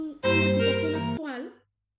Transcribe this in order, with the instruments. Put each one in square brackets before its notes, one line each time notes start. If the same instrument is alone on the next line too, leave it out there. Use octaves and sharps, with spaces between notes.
[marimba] G2 G3 A#3 E4 G4 [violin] C5
[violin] A#4
[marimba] E3 A#3